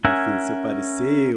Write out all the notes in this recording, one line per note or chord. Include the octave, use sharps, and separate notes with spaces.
C#4 A#4 E5 F#5 G#5